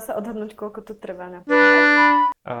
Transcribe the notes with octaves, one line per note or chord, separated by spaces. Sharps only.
D4 B4
B5